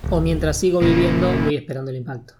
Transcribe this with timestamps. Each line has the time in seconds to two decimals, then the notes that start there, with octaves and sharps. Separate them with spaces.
0.04 D1
0.82 D#1 C#3 A#3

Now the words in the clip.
O mientras sigo viviendo, voy esperando el impacto.